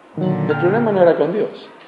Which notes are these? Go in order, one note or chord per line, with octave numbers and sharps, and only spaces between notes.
A#2 D3 D#3 F#3
G5 F6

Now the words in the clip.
el problema no era con Dios.